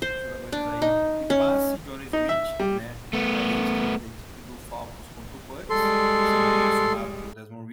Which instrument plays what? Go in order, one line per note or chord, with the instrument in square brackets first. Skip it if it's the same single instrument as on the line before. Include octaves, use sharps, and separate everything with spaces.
[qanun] C5
D4
D#4
C#4
[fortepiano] D#4
E5
G3
[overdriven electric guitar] A3 B3
[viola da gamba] G3 G#3 [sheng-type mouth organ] A4 C6